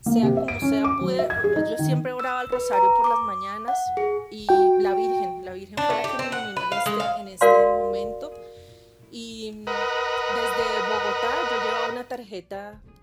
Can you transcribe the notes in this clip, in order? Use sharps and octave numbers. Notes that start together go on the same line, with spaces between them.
A#3
C3
E5
D7
C#4
D6
F#3
E5
G#6
G#4
D#4
D#3
E6
B4
A#5
D6
F#5
G#4
F#4 G5
D4
A3
G4
C4
F#5
B4
F5
G#3
F5
F#4 A#4 D5 F5 C6
A#4 B4 D#5 F#5